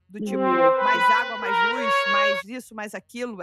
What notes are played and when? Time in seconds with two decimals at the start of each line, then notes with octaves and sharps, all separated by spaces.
0.28 C4
0.74 B4
1.41 A#4
1.76 C#5